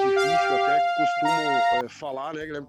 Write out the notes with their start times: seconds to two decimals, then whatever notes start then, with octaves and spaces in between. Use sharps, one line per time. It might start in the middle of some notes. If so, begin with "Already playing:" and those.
Already playing: G4
0.16 F5
1.25 A#5